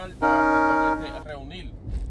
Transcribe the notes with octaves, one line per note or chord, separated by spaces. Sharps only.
C#4 D#4 A#4